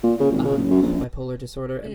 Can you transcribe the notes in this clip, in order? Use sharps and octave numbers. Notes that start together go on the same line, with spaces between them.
A#2
C#3
G#1
C#3
F#1
F#2
A#1